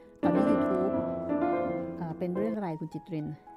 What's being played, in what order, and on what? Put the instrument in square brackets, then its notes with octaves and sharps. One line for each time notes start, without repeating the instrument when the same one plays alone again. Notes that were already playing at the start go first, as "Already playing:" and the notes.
[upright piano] F2 E3 D4
C4
D4
E4
F2 E3 E4
D4
F4
C5
F2 E3
E3 C5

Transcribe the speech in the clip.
ตอนนี้ YouTube เอ่อเป็นเรื่องอะไรคุณจิตริน